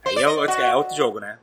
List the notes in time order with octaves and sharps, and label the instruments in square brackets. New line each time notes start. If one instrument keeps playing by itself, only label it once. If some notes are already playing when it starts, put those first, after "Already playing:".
[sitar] C5
D5
D#5
D5
F#4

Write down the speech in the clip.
Aí é, outro- é outro jogo, né?